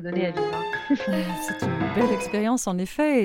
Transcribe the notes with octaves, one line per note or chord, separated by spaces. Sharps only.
F3
G#4
A5
G#6
C5
D#4
A5
G#6
C3
C2
B4
D#7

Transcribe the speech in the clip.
donnée à vivre. C'est une belle expérience, en effet.